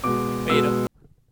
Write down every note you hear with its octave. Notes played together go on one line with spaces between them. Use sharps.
B2 G#3 D6
B2 G#3 E6